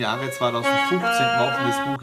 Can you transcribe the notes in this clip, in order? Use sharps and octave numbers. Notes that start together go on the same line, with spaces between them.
C#5
C#4 C#5
A#3 F6
C#4